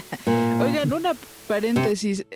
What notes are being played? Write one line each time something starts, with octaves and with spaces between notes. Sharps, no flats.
A#2
C3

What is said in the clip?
Oigan, una paréntesis.